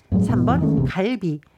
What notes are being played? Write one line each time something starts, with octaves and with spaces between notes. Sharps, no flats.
F#2 A2 F#3 G#3
E1 G#2 B2 B3
A1 F2 E3
D#3 G#3 A3 C#4
D#1 G#1 E2 C3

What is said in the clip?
3번 갈비,